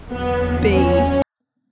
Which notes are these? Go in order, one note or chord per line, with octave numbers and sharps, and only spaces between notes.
E2 D3 F#3 B3
C#4